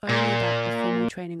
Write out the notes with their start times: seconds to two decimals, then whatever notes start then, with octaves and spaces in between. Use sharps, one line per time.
0.09 A#2